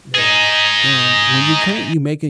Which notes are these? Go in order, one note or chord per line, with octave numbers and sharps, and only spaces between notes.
D#4 G#4